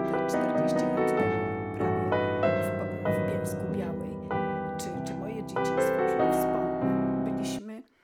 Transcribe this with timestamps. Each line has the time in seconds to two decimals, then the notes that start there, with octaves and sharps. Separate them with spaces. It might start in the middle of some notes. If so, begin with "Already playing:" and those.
Already playing: C2 C3 D#3 F#3 E4 G4
0.13 G4 B4
0.33 B3 D#4
0.55 C2 C3 D#3 F#3 B3 D#4
0.76 B3 D#4
0.97 F#4 A4
1.17 A1 G2 E3 F#4 A4
1.80 A1 G2 E3 F#4 A4
2.12 B4 D#5
2.43 A1 G2 D#3 F#3 C5 E5
3.05 A1 G2 D#3 F#3 B4 D#5
3.68 E2 D#3 G3
4.31 E2 D#3 G3 G4 B4
4.94 C2 C3 E3
5.56 C2 C3 E3 G4 B4
5.77 A4 C5
5.98 F#4 A4
6.19 C2 C3 E3 G3 D#4 F#4
6.82 C2 C3 E3 G3 C4